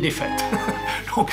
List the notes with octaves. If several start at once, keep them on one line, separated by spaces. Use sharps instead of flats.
C4 D#4 G#4 G#5
A5